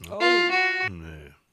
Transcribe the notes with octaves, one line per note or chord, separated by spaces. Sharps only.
F4
F#4